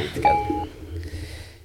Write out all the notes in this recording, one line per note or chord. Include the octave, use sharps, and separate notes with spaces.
G#5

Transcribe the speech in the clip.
pitkälti.